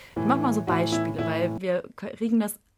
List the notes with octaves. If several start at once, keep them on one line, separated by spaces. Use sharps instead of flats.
A2 E3
A2 E3 F#4
E4
A2 E3 E4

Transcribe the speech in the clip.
ich mache mal so Beispiele, weil wir kriegen das